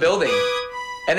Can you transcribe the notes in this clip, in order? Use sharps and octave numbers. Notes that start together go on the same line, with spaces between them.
B4 D6 D#6 G#6
B5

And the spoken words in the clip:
building. And